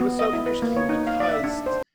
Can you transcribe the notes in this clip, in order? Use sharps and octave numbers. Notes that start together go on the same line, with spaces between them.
B3
D#5
E4
B4
A#3
C#5
D#4
F5
D5
E5
D4
C5